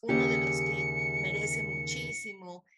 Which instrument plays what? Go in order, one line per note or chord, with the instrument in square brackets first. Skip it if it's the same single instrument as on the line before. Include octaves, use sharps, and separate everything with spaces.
[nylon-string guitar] D#2 C#3 G4 [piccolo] C#7